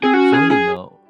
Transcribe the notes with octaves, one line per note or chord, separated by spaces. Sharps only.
C4 G#4
C#4 F#4
G#4
G#4